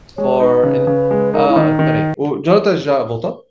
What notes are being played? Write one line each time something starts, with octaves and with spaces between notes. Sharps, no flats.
G#3 C#5
D#4 B4
C#3
C#3
G#3
D#4 A#4
E4
D#3
D#4
D#3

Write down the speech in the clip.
For in, uh, peraí. O Jonathan já voltou?